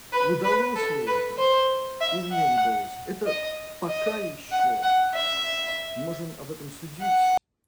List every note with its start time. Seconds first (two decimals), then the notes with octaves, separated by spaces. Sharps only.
0.13 B4
0.44 B4
0.76 A4
1.07 B4
1.37 C5
2.01 E5
2.32 F#5
3.26 D#5
3.89 D#5
4.52 F#5
4.82 F#5
5.14 E5
7.02 F#5